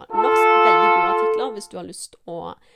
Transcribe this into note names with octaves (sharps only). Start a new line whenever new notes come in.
F4 A4